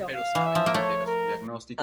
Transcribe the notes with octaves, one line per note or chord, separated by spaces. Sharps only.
F5
E3
E5
F3
A#3
A3 C#5
A#4